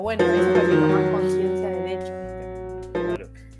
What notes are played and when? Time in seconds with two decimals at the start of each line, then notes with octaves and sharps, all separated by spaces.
0.19 F3
0.37 F#3
0.55 F3
0.71 D#3
0.89 F#3
2.95 F3